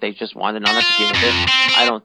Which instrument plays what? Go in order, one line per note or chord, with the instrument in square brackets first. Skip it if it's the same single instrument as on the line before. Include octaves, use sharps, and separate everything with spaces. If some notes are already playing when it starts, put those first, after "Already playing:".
[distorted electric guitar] F#4
F4
F2
C4
C4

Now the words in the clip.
they just wanted to not have to deal with it. I don't